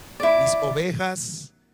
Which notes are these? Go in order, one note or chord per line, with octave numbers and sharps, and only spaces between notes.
E4 D5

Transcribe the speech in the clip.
Mis ovejas